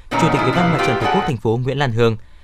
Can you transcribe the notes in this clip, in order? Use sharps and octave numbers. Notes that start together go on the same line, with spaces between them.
A#2 D3 D#3 B3 C#4 A#5
F3 G#3 E4
A2 C3 D#3 E4 B4 F5
F4 G4 G5
G3 G#3 G#4 A4 F#5